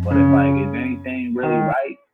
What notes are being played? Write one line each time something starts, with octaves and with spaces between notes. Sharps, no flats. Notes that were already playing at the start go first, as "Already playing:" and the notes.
Already playing: F#2 F3
C#3
D#3